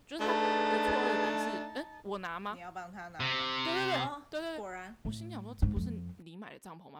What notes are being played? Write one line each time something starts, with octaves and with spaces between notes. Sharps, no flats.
A3 D4 D#4 G#4 B4 A5
C3
A2
G#2
F2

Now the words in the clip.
就是他的错愕的点是，嗯，我拿吗？你要帮他拿吗？对对对，哦、对对对，果然，我心想说这不是你买的帐篷吗？